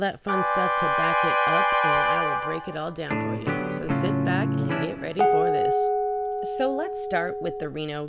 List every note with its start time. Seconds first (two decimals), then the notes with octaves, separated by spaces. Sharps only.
0.29 B4 D5 G5 G#5 C6
3.11 A2 D4
3.47 D3 F#3 B3 G4
3.89 A2 C#3 F#3 C#4 F4
4.69 E3 C#4 D4 E4
5.19 G#4 F#5